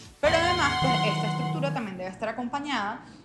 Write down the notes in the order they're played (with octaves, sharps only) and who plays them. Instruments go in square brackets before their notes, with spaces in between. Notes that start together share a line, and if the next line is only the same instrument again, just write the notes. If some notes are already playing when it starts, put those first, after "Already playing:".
[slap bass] D#2 G#2 [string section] F#5 C6
[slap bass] D#3 E3 F#3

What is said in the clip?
Pero además, pues esta estructura también debe estar acompañada